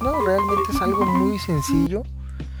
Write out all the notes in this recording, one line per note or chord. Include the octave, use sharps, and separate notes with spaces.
D6
B5
G#4 C6
C6
G#4 D6
G4 C#6
C#4
D6
A#3
C#6
B3
C6
B5
C4 C6
C#4